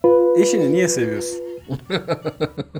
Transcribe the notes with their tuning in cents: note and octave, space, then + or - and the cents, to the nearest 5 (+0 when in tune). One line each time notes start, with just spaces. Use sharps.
F4 +0 B4 +0